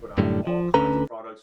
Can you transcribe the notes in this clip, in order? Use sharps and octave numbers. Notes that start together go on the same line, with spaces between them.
F#2 A2 D3 G3
F3
D2 D3 C#4 A4 B4 A#5